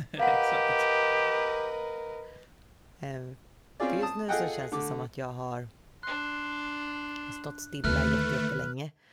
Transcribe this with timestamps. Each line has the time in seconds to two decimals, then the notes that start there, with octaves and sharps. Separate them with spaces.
0.19 G4 A#4 B4 D#5 F5 F#5
3.80 C4 C#4 F4 G#4 D5
4.02 A5 D#6
4.28 F4 G#4 A4 D#5 F#5 G5
4.72 D3 A3 D6
6.03 D4 C6 F#6
7.84 D#2 D3 A3 B4 F6 F#6